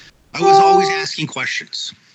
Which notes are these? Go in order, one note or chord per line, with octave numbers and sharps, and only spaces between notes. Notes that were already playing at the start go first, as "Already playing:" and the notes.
G4